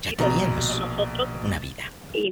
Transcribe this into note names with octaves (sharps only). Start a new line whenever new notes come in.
A#1 B2 A#5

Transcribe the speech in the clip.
Ya y teníamos. de nosotros. Una vida. Y